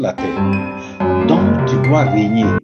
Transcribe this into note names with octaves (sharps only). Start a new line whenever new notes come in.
C4
G2
D#7
F#2
A#3
F#1
C3
C7
F5
G1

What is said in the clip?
la terre. Donc, tu dois régner,